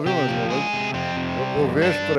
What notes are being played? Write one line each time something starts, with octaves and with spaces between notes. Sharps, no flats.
C3 G4
F3
G#3 G#4
C3
F2 C4
C3
G3
F2
G2 D4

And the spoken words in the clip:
viu, meu irmão? Mas eu, eu vejo por